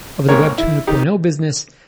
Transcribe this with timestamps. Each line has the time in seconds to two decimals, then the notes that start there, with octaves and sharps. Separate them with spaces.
0.28 G#1 G#2 D#3 A#3 A#4 C#5
0.58 E4
0.87 D#3 D#4 G4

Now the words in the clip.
of the Web 2.0 business